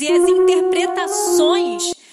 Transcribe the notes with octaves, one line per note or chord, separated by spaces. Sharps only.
F4
F#4
F#4
F4
F#4
G4
G#4
F4